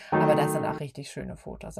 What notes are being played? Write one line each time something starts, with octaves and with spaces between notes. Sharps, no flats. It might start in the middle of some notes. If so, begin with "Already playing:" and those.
D#3 F#3 A3 D#4